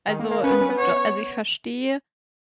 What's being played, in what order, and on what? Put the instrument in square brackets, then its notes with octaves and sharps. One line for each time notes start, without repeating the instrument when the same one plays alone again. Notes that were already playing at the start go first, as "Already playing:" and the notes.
[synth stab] D#3
A#3
A#3
[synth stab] C#4 [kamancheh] B4
[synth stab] B3
C#4
B3
[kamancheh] C#5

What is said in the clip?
Also, im, also ich verstehe,